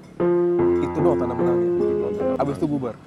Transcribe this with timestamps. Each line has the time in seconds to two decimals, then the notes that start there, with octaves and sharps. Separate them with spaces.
0.20 F3
0.59 F2
0.99 F2
1.39 F3
1.80 G#3
2.20 C4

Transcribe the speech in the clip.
Itu doang tanda menangnya. itu doang tanda Habis itu bubar.